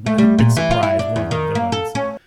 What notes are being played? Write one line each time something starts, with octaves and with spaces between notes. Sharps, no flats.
A3
G3
A#2
E3
F4
E4
D4
E2
D#3
A#3
A4
C#4